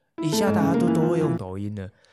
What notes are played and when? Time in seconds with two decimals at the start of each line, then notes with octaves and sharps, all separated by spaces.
0.18 E4
0.32 A3
0.47 G#2
0.59 C#3
0.74 A#3
0.87 E3
1.02 F3
1.21 E3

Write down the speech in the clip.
一下大家都都会用抖音了。